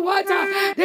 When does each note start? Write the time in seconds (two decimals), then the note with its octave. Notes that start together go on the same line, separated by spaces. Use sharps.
0.23 G4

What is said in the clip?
what uh, the